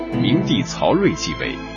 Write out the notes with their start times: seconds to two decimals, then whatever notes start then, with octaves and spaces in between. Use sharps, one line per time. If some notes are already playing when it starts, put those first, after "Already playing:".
Already playing: E4
0.12 C#2 B2 G#3 B3